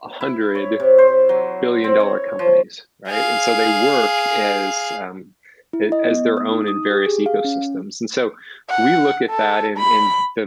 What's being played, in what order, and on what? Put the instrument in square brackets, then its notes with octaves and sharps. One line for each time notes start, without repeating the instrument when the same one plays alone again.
[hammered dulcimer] E4
C#5
C3
C5
F#3
C4
C#5
F3
[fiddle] G#4 F5
[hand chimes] E4
D#5
B3
D#6
D#4
D#6
G4
G#4
F5
C#4
[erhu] F#5
A4
B5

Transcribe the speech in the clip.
a hundred billion dollar companies right? And so they work as um, as their own in various ecosystems. And so we look at that, and, and the